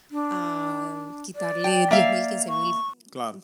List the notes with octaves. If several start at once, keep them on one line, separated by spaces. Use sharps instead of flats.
D4
D5
G5
A#3 E5 F5
C#6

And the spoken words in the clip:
a quitarle 10 mil, 15 mil, Claro.